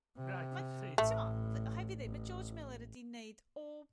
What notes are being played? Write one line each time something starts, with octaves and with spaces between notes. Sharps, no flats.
C3
A1 A2 A3
A1